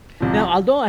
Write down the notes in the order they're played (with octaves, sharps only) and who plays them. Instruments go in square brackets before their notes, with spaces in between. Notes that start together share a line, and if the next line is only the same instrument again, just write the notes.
[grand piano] C2 C3 F3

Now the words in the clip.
Now, although I